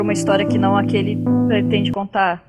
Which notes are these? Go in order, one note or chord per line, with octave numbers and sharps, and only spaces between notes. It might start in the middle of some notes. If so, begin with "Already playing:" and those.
Already playing: A2 E4 G4
E3 D4
D4
A2 B3
E3
A2 B3
E3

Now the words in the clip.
uma história que não a que ele pretende contar.